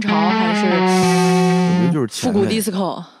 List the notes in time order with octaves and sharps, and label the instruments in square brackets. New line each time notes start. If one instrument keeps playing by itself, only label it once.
[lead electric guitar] G#3
A3
G#3
[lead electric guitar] F#3 [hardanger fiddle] F#4
[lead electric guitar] F3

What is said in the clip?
潮还是，我觉得就是复古 disco，